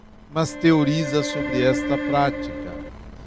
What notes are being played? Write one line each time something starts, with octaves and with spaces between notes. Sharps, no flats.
D4 C5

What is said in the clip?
mas teoriza sobre esta prática.